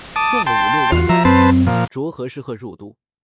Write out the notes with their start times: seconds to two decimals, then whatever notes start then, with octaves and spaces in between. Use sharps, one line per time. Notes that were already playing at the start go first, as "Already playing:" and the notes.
0.16 A5 D6 D#6
0.46 G5 A5 C6
0.92 E2 F4 F#4
1.09 F3 E5 A#5
1.25 F#2 C4 B4 C5 A5
1.67 A#2 F3